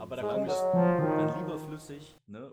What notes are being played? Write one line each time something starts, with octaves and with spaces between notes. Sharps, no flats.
G#3
F#3
F3
D#3